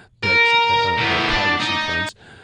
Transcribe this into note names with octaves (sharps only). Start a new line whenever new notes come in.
A#4
A2 B3
D4
D#4